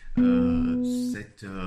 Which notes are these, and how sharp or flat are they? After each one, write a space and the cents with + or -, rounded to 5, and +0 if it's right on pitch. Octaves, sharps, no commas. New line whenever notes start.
B3 +5